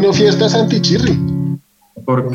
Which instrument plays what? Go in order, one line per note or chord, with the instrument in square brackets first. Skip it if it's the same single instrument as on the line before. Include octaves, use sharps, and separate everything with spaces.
[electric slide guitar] C#3 F3 C#4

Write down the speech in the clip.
no fiesta es anti-chirri. Porque-